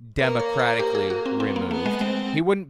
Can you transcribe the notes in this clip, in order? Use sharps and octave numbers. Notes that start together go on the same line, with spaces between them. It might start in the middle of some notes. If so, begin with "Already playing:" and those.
A#3 B4
C#5
C5
G4
G#4
F#4
C4
B3 C4
A#3
A3 B3
G#3
G#3 C4